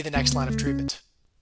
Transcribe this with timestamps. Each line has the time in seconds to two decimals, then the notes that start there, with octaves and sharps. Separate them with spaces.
0.15 C#2 C#3 B3
0.32 B3
0.50 A3
0.66 C#4